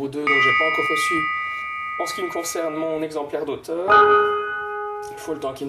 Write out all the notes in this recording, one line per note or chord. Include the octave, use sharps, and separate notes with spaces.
D#6 B6 C#7 D7
G#4 D#6 F#6